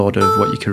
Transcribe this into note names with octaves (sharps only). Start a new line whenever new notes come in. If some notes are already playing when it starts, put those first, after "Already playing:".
A4